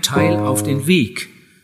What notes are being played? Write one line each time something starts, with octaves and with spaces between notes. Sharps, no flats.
G#2 C5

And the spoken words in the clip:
Teil auf den Weg,